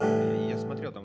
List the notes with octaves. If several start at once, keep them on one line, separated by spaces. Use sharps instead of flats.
A2 D3 E3 G3 A3